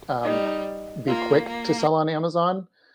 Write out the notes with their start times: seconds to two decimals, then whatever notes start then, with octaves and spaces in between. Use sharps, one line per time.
0.24 G3 D#4
1.07 A#3 F4
1.48 A#3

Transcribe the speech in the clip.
Um, be quick to sell on Amazon.